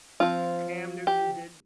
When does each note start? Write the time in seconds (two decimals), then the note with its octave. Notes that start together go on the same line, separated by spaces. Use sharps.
0.20 F3 C4 F4
1.07 G4